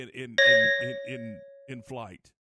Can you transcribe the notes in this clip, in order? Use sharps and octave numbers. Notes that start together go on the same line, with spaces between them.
C#5 A#6